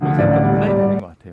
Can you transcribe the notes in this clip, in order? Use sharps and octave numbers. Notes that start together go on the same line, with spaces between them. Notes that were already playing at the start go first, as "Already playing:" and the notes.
Already playing: D2 F3
A1 D5
G3
G3